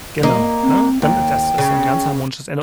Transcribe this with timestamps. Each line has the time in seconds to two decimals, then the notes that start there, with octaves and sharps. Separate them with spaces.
0.23 A#3 D#5
0.63 C4
1.02 D#2 G5
1.58 C#3